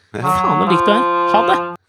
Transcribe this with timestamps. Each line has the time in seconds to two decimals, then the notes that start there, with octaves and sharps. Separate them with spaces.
0.23 F#3
0.67 F3